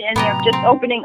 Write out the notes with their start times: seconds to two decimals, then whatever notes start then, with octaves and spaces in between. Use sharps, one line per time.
0.16 A2 C3 F#3 B3 G4 D#5 A#5
0.53 C4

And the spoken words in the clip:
and they're just opening